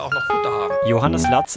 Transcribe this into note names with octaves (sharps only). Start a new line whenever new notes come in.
F6
G#4
C#5
E2
G5